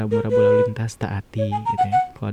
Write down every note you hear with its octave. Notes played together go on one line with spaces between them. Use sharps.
A#4
B4
C#5
G#5
A#5
F#5
F#5